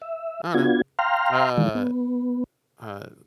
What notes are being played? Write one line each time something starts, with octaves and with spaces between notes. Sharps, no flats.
E5
B3 D4 F4 F#4 G#6
F5 G5 A#5 C6 F6
D#3 E3 G#3
B3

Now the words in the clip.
I don't know. Uh, uh,